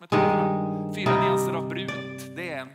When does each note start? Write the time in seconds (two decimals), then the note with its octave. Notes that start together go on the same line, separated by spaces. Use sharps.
0.12 G2 D#3 G#3
1.06 C3 G3 D#4
1.88 D5